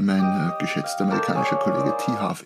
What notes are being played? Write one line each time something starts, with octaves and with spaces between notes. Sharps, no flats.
G4 D#5
D#5
F5
A#3 A4 C5
G#4 C#5 D5
C5 D5